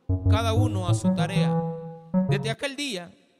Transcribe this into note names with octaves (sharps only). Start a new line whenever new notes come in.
F#2
F#2
G#2
A2
F#3
E3
E3
F#3
C#3